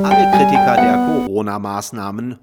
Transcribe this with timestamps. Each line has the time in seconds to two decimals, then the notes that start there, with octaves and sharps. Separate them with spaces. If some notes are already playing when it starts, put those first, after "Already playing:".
Already playing: G3
0.11 G5
0.33 G3 G#5
0.55 G5
0.77 B3 F#5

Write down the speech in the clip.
alle Kritiker der Corona-Maßnahmen